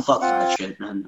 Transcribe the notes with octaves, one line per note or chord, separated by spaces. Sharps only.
C4 F4 F#5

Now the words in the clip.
fuck that shit, man.